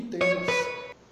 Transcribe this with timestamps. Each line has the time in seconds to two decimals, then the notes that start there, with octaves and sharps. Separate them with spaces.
0.21 C#5
0.49 B4